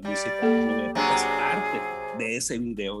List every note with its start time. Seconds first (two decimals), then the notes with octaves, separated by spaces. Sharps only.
0.05 G3 D5
0.42 A#3 A4
0.95 C3 F#3 D4 G#4